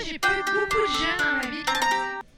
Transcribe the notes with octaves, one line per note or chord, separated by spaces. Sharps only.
D4 G5
G4
D4
A4
D4
D4
C4 A#5
A5
A#5
G4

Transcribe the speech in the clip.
J'ai pas eu beaucoup de gens dans ma vie qui m'ont dit.